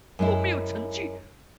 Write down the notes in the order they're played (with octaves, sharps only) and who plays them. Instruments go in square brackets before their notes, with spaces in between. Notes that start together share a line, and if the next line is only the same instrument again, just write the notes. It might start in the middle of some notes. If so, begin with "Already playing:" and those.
[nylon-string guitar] F#2 G#3 E4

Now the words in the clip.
都没有成绩，